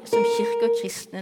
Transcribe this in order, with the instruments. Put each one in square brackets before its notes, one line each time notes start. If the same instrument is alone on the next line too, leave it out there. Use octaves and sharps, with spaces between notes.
[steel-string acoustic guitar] A#4